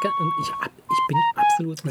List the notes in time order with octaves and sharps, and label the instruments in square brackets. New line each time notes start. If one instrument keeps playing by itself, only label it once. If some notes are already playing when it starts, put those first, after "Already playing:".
Already playing: [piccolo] C#6
C6
A#5
G#5